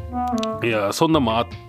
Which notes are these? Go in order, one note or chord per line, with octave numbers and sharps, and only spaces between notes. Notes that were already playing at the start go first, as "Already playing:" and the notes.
B3
A3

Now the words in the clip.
いやそんなもあっ